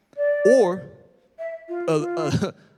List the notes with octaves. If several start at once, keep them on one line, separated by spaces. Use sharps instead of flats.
D5
E5
F4
F4